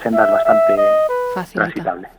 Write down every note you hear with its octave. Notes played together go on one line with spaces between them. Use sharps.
E5
E5
D#5
B4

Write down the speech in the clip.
senda es bastante transitable.